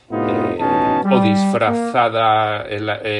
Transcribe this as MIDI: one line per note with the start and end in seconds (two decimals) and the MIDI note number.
0.11 0.52 45
0.11 0.52 48
0.11 0.52 59
0.11 0.52 63
0.11 0.52 65
0.60 1.00 33
0.60 1.00 47
0.60 1.00 61
0.60 1.00 63
0.60 1.00 81
1.04 1.53 55
1.68 1.90 58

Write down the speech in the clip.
o disfrazada